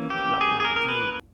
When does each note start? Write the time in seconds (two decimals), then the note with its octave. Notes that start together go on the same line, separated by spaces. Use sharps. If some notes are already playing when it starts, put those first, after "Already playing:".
Already playing: E3 A#3 C#4
0.10 G4
0.41 G#4
0.60 G#4
0.65 A#4
0.76 A#4
0.89 B4